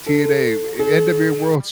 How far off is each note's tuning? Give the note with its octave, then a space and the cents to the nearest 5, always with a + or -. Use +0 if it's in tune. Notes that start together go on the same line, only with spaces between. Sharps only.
A4 +10
A4 -45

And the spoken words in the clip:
TNA, NWA World's